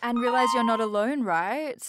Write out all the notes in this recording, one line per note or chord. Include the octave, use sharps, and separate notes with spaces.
D#6
A#5
C6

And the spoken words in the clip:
And realize you're not alone, right?